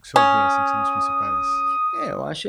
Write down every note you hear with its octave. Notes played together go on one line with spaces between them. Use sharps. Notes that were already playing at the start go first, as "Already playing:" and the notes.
C#4 D#6